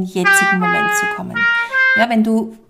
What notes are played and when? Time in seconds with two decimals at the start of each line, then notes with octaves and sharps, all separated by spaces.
0.24 G4
0.61 G#4
1.35 A#4
1.71 C5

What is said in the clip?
jetzigen Moment zu kommen. Ja, wenn du